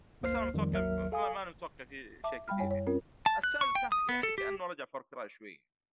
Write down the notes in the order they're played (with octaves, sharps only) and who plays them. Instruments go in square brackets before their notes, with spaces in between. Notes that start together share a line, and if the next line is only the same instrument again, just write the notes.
[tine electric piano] G1 D2 A#3 C5 F6 C7
F2 D#3 F3 G3
G#1 D#2 F#3 A#4 E5 F6
A4 F5 G#5 D#6
[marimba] E5 A5 D6
G3 G5 B5 F6
F#2 C#5 G#5
C#5
C4 C#4 F4 A#4
[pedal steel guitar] A5
F#6
C#6
G5
D#6
B3
A4
G4